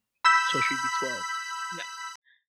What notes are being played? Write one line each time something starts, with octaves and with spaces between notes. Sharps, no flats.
B5 E6 G6 B6